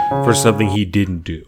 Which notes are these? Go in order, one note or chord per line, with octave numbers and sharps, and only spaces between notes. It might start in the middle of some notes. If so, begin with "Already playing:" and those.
Already playing: G#5
C#3